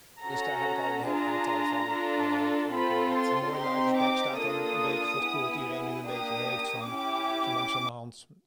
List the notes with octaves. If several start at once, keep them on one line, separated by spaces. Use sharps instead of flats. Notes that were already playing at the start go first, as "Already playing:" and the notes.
C#4 F#4 A4 A#5
D4 F4 G#4 A#5
D4 F4 A4
C4 F4 A4 B5
C6
C4 D#4 G4 C6
D6
A#3 D4 F4 A4 D#6
B3 E4 G#4
A#3 D4 G4 D#6
C#4 E4 G4 D6